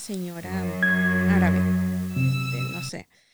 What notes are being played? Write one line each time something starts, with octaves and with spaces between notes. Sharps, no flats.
F#2 F#3
G#6
C3 E6